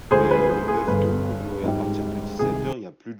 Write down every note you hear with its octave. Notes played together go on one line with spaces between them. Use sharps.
D2 D3 F3 G#3 G#4 C5
B4
G#4
G#4
G1 G2 D3 B4
G#1 G#2 G3
C2 C3 D#3 G#3 G#4